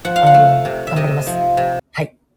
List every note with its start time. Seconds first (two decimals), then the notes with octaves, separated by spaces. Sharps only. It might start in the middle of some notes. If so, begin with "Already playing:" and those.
0.05 F3 F#5
0.16 F5
0.27 F#5
0.34 A3
0.65 C3
0.87 E5
0.96 C3 D#5
1.27 F3
1.57 C3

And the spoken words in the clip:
あの、頑張ります。はい